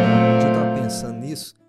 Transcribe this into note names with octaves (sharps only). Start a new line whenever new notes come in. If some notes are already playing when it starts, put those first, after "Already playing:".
Already playing: A#2 F#3 A3 C4 F4